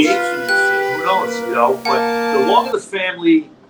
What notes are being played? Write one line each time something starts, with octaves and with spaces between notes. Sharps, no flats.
F4 B4
G4 F#6
A#3
A#3 F#5 A5